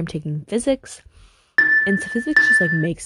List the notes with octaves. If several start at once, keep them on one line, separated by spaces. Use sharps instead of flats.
A6
A6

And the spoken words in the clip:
I'm taking physics and physics just like makes